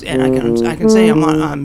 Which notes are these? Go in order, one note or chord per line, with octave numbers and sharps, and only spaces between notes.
C3
A#2
A3
D#3